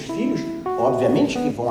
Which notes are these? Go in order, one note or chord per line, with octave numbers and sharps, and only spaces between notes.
E4
F#4
B3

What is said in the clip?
filhos, obviamente que vão